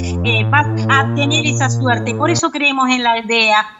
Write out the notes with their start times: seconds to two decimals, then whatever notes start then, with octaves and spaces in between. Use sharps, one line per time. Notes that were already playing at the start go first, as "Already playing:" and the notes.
Already playing: F2
0.25 A2
0.65 A2
1.05 A#2
1.45 A#2
1.85 A2
2.24 A#2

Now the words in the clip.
eh, vas a tener esa suerte. Por eso creemos en la aldea.